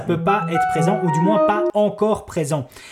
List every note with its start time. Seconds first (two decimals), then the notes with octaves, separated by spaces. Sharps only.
0.08 E3
0.27 E6
0.39 E3
0.54 F#5
0.77 E3
0.90 F#4
1.07 A#5
1.24 D#4
1.35 D#5
1.53 F4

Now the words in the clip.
peut mm. pas être présent, ou du moins pas encore présent.